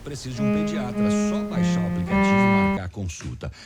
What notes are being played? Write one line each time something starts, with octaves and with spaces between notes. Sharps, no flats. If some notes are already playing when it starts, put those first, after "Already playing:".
G#3
G#3
F3
G3